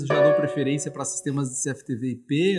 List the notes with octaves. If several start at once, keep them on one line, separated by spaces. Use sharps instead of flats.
F#4 B4 C#5 D5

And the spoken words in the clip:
eu já dou preferência para sistemas de CFTV IP.